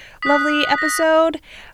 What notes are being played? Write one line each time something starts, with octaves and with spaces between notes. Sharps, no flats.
D#6 F#6 B6
A#6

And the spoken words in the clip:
lovely episode,